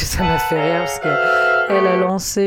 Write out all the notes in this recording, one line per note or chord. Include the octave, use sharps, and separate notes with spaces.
A#4 B4 E5 F#5 A5
G#4 A4 C#5 F5 F#5 A#5
F#4 A4 B4 C5 E5 F5
A3 B3 G4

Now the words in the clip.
ça m'a fait rire, parce que elle a lancé